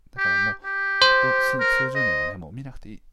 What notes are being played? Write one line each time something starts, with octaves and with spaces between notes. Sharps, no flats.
G4
G4
C5
A#4
D#5